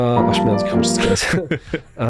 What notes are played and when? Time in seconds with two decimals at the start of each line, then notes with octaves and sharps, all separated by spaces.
0.16 G2 F3 A#3 A#5
0.35 A5
0.53 D5
0.71 G2 F3 A#3
0.98 A#4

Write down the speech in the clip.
Ашмянскі хочется сказать